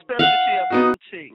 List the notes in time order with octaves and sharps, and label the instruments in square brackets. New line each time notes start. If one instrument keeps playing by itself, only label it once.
[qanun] F5 F#5
[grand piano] B3 D#4 F#4